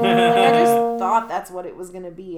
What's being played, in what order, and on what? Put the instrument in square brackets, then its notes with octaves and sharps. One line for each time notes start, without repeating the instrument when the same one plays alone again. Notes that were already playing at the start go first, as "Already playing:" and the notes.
Already playing: [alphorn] A#3